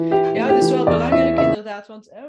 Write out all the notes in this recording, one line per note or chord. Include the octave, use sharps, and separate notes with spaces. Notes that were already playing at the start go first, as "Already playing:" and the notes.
Already playing: E3
E4 G4
A3
G4
E3
E2 D5
E3 E5
C#3 E5